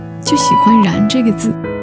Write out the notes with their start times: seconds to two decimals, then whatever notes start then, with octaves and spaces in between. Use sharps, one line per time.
0.27 B4
0.33 D5
0.40 B5